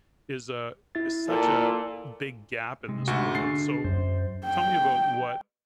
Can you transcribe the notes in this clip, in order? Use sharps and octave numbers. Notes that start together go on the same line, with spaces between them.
E4 A6
A#2 A4
C3 G#3
D2 G#2 F#4
D3 G#4 A6 C7
F#2 C5
G5